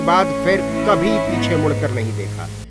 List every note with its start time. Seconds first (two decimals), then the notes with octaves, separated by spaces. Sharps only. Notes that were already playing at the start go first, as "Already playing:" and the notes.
Already playing: A3 C#4
0.12 A2 E3
0.70 C#4 E4
0.99 C#4 E4
1.28 G#2 B3 D#4